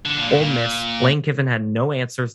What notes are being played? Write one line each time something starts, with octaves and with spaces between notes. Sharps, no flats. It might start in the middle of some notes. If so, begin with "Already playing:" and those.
D3
A#2
G2
A#2